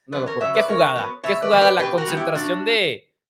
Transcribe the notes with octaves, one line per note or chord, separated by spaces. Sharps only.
F#2 B4 D5
A#4 C#5
C#3 F#3 C#5 E5
B4 D5
G2 A#4 C#5
F#3 B3
B2 C#5 E5
B4 D5
G3 A#3
B4 D5
B2 G4 B4
F#4 A#4
G3 B3
E4 G4
A#2 D4 F#4